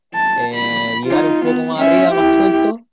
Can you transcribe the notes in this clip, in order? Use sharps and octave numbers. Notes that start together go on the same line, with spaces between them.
A5
B5
D#4 F4
B3
C#4 E5
E4 G4